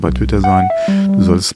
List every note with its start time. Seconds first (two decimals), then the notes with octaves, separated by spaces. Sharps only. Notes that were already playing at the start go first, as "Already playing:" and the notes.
0.08 B1
0.44 F#5
0.70 E5
0.88 G3
1.09 G3